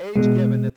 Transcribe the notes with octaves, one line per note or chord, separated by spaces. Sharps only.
B2 G#3